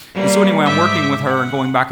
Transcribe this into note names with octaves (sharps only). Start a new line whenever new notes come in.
G3 A#3 B4
G#2 E5 D6 G6
F#5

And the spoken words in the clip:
And so anyway, I'm working with her and going back